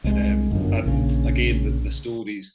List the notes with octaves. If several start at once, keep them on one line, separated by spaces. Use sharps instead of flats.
C2 G#3
G1 F#2
A#1 C#3